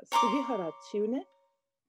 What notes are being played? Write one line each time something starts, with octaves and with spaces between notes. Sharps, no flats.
C#5 A#5 C6 D6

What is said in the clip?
Sugihara Chiune.